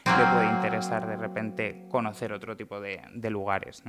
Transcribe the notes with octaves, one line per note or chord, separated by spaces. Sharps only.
F#3 A#3 C4